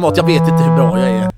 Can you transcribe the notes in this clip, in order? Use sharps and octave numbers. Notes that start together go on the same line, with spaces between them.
G2
E3
F#3